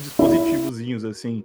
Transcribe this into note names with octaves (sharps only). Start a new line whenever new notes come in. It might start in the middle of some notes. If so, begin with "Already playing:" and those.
E4